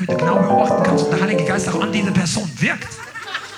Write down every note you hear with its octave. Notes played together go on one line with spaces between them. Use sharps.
B2 C5
B4
G#3
D5
B2 G5
D#5
G#3 D5
C#5
D3 C#5
F#3
D3 C5
F#3
A2 B4
F3 G#3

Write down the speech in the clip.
damit du genau beobachten kannst, ob der Heilige Geist auch an dieser Person wirkt.